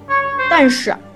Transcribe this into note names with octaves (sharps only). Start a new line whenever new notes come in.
C#5
C5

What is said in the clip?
但是，